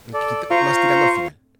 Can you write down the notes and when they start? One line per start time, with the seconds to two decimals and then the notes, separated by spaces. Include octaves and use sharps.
0.14 A4 D5
0.51 F4 C5 A#5 C#6